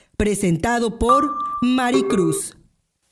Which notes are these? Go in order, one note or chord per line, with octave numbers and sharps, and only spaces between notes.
D6
G4
A4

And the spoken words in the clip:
presentado por Mari Cruz.